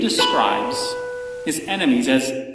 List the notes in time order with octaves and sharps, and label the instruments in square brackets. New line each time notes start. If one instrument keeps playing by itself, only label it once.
[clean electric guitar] B4 A5 B5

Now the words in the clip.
describes his enemies as